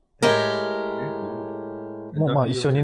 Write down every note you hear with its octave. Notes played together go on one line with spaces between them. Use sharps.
A2 G#3 G4 A#4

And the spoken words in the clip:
え？え？どういうこと？もうまあ一緒にね。